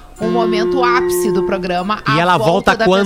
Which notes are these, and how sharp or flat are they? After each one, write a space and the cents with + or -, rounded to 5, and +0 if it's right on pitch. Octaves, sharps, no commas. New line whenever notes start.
F3 +35